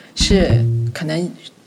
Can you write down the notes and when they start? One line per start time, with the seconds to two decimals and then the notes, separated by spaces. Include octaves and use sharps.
0.20 D#4
0.30 F#3
0.40 B3
0.50 A#2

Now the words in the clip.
是可能